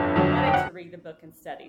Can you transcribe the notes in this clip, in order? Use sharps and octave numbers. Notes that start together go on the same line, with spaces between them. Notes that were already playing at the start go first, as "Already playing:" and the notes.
Already playing: G1 F2 D3 F#3
F2 D3 F#3
G5
F#5